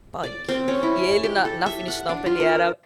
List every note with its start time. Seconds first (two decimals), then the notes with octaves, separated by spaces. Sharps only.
0.23 D5
0.49 C4
0.68 C#4
0.83 E4
1.24 G4
1.45 A4
1.66 E5
1.88 F#5
2.09 D4
2.26 F4
2.40 A#4